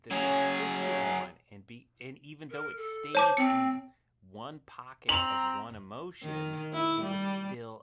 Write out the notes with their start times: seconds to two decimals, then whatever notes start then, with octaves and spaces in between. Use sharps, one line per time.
0.11 F#3 C#4 G#4
2.50 A#4
2.77 A4
3.15 C5 C#5 A5 D6
3.37 C4 C#7
5.09 C4 A#5 F7 F#7
6.23 D#3
6.73 E4
7.02 G3